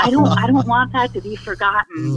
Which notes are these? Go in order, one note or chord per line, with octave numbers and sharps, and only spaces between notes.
A#2 F#3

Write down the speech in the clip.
I don't. I don't want that to be forgotten.